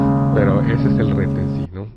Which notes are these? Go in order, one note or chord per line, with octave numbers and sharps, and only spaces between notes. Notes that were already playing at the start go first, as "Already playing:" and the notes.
Already playing: D#2 C#3 G#3
D#2
C#3 G#3